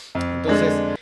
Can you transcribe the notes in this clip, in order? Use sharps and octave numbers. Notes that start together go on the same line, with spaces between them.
F2
D3 G#3 D4